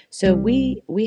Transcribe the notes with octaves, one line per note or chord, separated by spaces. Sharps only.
C2 G3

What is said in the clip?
So we we